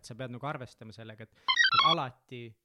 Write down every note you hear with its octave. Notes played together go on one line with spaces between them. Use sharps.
C6
A#6
G6
E6
C#6